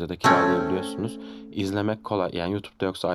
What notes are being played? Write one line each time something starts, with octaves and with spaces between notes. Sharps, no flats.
A3 C4 C#4